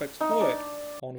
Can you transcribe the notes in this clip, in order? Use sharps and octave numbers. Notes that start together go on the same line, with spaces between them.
D#4
D#4
D4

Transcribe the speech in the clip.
exploit on